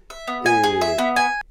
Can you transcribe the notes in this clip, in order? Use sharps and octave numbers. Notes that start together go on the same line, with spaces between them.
E5
B3
G#5
G#4
E5
B3
G#5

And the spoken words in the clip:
e